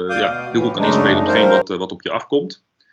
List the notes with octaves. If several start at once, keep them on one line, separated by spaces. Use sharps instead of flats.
D2 D5 F5 D6 D#6 G6
B2
A2 E3
F#2 C#3 G#3 A3 D4 D#4
F3 G3 A#4 C5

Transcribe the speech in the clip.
ja, heel goed kan inspelen op hetgeen wat, wat op je afkomt.